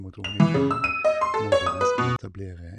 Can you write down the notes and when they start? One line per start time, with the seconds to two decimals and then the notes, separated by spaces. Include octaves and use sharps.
0.24 F7
0.40 E3
0.54 C#3
0.71 E6
0.84 D#7
1.05 D#5
1.21 C6
1.34 A4
1.52 C#5
1.66 D#6
1.81 B4
1.98 B2